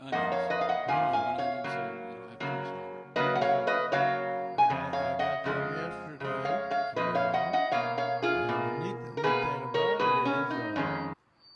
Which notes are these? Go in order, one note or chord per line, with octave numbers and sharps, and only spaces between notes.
F2 F3 A#3 D#5 F#5
C#5 F5
B4 D#5
F5
D#5 F#5
F2 F3 A#3 F5 G#5
F5 G#5
C#5 F5
C#3 F#3 A#3
C#3 F#3 A#3
C#3 F#3 A#3 B4 D#5
F#5
C#5 F5
B4 D#5
C#3 F#3 A#3 C#5 F5
G#5
F2 C#3
C#5 F5
D#5 F#5
F2 C#3 F3 G#3
F2 C#3 G#3
C#5 F5
C#5 F5
F2 C#3 F3 B4 D#5
C#5 F5
D#5 F#5
D#5 F#5
B2 A#3 C#5 F5
C#5 F5
F4 G#4
B2 A#3
A#4
B2 A#3 G#4 B4
A#4 C#5
B2 A#3 G#4 B4
C#4
D#4
F2 D#3 G#3 C#4